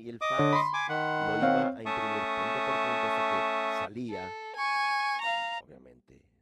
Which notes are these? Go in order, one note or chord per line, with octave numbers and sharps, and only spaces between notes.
D#5 D6 D#6
D3 C#5
B5 C6
G#5 D6
D#3 F#5
C4 C#5 F5
A3 C#4 E5 A5 C#6 D#6
A4
G#5 C#6
F5 A#5